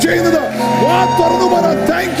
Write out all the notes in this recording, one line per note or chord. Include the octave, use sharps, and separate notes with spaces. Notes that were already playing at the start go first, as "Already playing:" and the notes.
C#5
B3 A#5
B3
G3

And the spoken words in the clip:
ചെയ്യുന്നത്. വാ തുറന്നു പറ. Thank